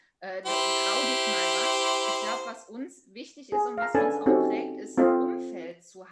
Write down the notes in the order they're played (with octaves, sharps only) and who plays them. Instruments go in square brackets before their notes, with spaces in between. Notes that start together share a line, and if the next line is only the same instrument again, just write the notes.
[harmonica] E4 G4 C5
[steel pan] G#4
F5 A#5
C#4 D4 A4 B4 G#5 A5
C4 C#4 D#4 F#4 G4 A4
C4 F4 A4 D#5